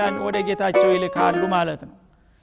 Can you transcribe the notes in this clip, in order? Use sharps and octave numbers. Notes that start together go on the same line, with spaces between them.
C#4 G#4
G#4
F#4 B4 D5 F#5
C#5
D4 A#4
D#4 F4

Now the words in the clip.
ወደ ጌታቸው ይልካሉ ማለት ነው።